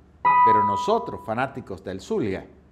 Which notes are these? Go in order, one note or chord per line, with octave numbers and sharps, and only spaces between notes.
B5 D#6